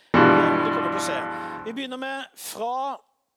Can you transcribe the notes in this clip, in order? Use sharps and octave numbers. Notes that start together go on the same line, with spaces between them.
G2 B2 E3 F3 G3 G#3